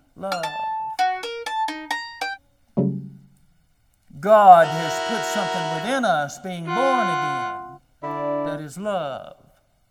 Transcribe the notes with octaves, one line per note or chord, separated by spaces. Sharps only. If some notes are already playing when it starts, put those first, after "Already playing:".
F6
A5
F#4
A#4
A5
D#4
A#5
G5
C#3 F#3 G3 A3
E4 F#4 A#4
F4 F#5
D3 D4 E4 D5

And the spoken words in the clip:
love. God has put something within us, being born again, that is love.